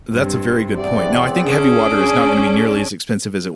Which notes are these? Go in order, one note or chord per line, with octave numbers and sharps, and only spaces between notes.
G2 C3
E2 B3 C4 D5
C#4 D4 G#4 D6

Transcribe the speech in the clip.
That's a very good point. Now, I think heavy water is not going to be nearly as expensive as it